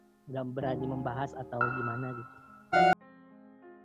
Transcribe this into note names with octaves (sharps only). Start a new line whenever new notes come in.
D#2
E6
F3 F#3 D#5 F5 F#5 F6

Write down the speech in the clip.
nggak berani membahas atau gimana gitu.